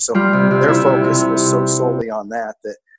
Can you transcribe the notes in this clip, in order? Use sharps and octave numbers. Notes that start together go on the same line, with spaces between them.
G3 F4
C3
C3
C3 E4
C3
C3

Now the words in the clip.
So their focus was so solely on that that